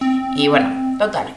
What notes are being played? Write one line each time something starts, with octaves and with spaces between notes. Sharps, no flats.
C4